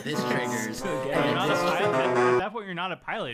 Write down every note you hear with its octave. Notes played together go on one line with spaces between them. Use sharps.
B2 D3
C3
B2 D3
D3 F3
F3 G#3
C3
B2
B2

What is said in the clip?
this triggers. Still and You're then not a this- pilot. At, at that point, you're not a pilot.